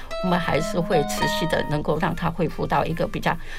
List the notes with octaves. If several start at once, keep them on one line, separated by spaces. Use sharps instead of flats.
E5
G#3
F#5
D#5 A#5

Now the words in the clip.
我们还是会持续的能够让他恢复到一个比较